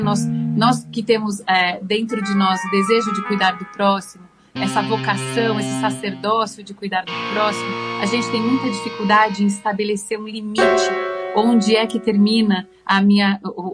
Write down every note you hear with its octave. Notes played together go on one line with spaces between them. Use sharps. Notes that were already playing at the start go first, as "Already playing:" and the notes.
D#3 A#3
A4
G4
C#5
A#5
D6
E6
G#4
B3
G#4
C3 C4
A#2 F3 D#4 A#4 B4 C#6
F#4 G4 C5 C#5 E5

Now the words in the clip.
Nós, nós que temos é, dentro de nós o desejo de cuidar do próximo, essa vocação, esse sacerdócio de cuidar do próximo, a gente tem muita dificuldade em estabelecer um limite onde é que termina a minha